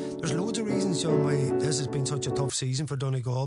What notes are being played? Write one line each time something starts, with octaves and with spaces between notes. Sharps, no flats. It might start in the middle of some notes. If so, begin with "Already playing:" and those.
Already playing: C#3 F#3 A3 D4
C#3 F#3 A3 D4
C#3 F#3 A3 D4
C#3 F#3 A3 D4
B2 A3 C#4 F#4
B2 A3 C#4 F#4
B2 A3 C#4 F#4